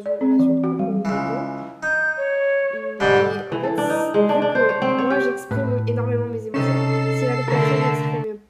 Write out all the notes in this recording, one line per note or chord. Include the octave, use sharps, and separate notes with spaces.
D5
C4
E3
F#4
G3
C#2 E3
D#4 G6
C#5
G#2 B2 D3 G3
E3
A4
D4
D#4
G#3
D4
D4
C5
C#5
C4
C#5
G4
A2 B4
C3 C#4 D#4 A4 C#6 C7 E7
D3 A3 A#4